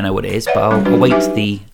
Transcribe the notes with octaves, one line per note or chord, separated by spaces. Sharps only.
B4 C#5 D5 E5 F#5
G3 C#4 D6
F#3 D4 F#4 B4
D#4 G4 B4 E5 G#5 D6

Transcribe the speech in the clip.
know what it is, but I'll await the